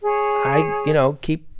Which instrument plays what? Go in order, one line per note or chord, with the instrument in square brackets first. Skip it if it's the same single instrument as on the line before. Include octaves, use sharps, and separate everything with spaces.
[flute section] G#4 C#5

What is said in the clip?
I, you know, keep